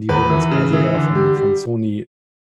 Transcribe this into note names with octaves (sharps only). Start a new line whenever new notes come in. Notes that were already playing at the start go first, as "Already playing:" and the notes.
E2 B4
E3
C#3
E3
D3
G3
G3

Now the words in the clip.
Die wurden jetzt quasi ja von, von Sony